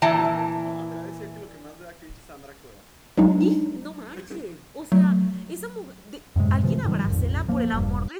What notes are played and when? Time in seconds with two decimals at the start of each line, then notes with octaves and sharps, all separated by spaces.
0.02 A#2 E3 A5
3.17 F#3 G#3 D4 D#4
4.92 F#3 A3
6.36 F#2 A2 C3 G#3
6.63 C3 E3 F3 A3
6.85 G#2 D#3 F3 G3
7.07 A#1 F2
7.48 F3 A#3
7.72 E1 G2